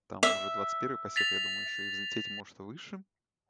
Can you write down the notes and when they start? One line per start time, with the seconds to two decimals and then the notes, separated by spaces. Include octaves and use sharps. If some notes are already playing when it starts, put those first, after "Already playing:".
0.23 E5
1.16 A6 B6 F7